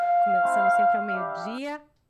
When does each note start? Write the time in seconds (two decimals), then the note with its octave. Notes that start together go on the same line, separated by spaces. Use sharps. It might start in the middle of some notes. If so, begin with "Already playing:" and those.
Already playing: F5
0.40 A3 C4 E4
1.12 G3 D4 G4 E5